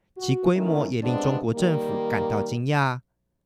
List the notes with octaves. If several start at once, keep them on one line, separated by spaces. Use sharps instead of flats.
F#4
B2 D#3 A3 A#3 C#4 E4
D2 G2 G#3 B3 C4 D4
D#3 G3 A#3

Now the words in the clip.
其规模也令中国政府感到惊讶。